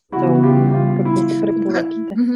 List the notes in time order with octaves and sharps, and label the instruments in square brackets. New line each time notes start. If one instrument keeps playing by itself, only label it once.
[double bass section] C#3 E3 G3 B3 [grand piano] E4 F#4
[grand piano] F4 G4
F4
E4